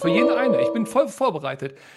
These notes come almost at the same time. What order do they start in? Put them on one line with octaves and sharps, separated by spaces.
C#5 E4 A#4 B4 D5